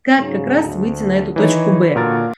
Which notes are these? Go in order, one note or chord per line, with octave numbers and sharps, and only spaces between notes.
G#2 C#3 F#3
D2 A4
D#3 E3 D#4 C#5
A#2 D3 F#4 A#4 A6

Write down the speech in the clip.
как как раз выйти на эту точку Б.